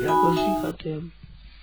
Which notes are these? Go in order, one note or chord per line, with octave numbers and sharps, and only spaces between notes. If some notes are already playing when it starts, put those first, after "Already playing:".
Already playing: F#4
D#4 G#5 B5
D#4 E5 G#5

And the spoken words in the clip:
जाकर सिखाते हम।